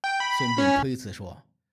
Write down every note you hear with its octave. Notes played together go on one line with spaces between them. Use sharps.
G5
B5
C#4